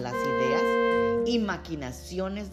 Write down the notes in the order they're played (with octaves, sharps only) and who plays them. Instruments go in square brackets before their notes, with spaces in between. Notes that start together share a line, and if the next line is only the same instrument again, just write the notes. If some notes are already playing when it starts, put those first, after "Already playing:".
[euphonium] A#3 [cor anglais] C5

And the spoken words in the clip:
las ideas y maquinaciones